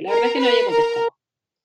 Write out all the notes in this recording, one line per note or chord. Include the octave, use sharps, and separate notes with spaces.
A#4
B4
A#4